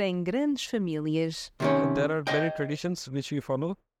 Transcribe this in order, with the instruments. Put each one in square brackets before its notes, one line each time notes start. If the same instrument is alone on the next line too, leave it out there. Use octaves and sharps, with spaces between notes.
[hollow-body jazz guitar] C3 D#3 C#4
C5 D#5 G5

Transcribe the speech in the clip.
em grandes famílias. There are many traditions which we follow,